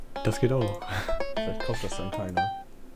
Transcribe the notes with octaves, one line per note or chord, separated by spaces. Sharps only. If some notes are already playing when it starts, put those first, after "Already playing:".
C#4
C#4
F3
F#5
E5
C#5
A3
C5
A5
G3
D#4
G5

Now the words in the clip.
Das geht auch. Vielleicht kauft das dann keiner.